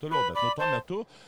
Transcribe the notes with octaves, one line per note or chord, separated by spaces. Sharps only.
B4 B5
D5 B5
C5 A5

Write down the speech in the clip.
toliau, bet nu tuo metu